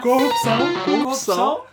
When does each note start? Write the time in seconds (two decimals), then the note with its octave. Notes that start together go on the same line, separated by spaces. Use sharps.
0.19 B4
0.31 A#5
0.44 C#2
0.60 F4
0.76 F#3
0.87 D4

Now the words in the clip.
Corrupção. corrupção, Corrupção.